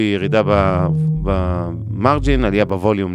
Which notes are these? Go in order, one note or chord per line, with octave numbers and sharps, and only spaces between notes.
D3
D3
E2
D#3
F#1
E2
A2
G2
G1
C3